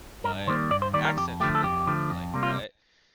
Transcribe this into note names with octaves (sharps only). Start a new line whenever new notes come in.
G2 A#4
D#3 G3 A#3 C5
G2 D5
C5
D#3 G3 A#3 D5
A#4
F2 G4
D3 F3 A3 G4
A4
F2 G4
D3 F3 A3
F2
C3 G3 A#3
F4